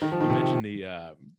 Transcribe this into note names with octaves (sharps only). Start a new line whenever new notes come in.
D#3
F3
D#3
C3